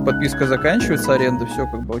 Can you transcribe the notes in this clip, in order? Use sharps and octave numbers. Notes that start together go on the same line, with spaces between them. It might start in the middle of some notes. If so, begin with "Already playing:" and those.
Already playing: C#2 C#3 G#3 D#4
F#6
G#6
F#6
E6
F#6
B1 A#2 G#3 B3 D#4 G#6
F#6
B5
A#5
A#5
G#5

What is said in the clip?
подписка заканчивается, аренда, все, как бы,